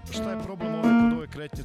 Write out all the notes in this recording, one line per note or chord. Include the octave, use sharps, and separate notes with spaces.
A3
A3
A#3